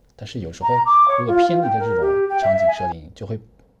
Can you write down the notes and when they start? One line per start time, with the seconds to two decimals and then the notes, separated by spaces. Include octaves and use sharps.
0.62 A#5
0.85 D6
1.08 C#5
1.27 F4
1.47 F4
1.61 G5
1.79 A#4
2.00 G4
2.29 G5
2.42 E5
2.55 E5
2.67 G#5